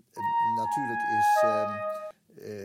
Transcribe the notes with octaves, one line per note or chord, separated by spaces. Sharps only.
A#5
G#5
D#5